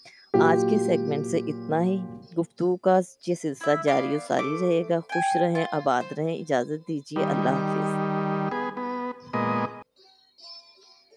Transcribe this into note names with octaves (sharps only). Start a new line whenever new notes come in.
A#2 F#3 G4
E4 E5
B3 D5 F5
A3 D6
G5 G#5
F4
C5
D#3 G3
B3 G#4
B3
A#2 G#3 B3 D#5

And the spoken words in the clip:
آج کے سیگمنٹ سے اتنا ہی۔ گفتگو کا یہ سلسلہ جاری و ساری رہے گا۔ خوش رہیں، آباد رہیں۔ اجازت دیجیے۔ اللہ حافظ۔